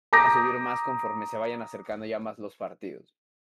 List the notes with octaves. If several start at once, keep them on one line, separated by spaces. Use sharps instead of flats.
A#5 D6 D#6 G6 A#6